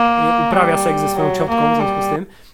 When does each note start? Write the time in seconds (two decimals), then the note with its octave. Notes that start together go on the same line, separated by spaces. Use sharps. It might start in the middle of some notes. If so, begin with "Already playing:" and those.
Already playing: A#3
0.53 G3
1.17 F#3
1.49 A#3
1.80 G3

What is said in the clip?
y, uprawia seks ze swoją ciotką w związku z tym,